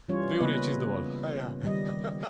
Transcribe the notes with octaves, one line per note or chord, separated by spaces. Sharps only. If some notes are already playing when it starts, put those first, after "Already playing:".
E3 G3 C#4 F4 C#5
C#3 A#3 B3 B4 D#5
D#3 G3 D#5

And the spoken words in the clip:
dve uri je čist dovolj. A ja.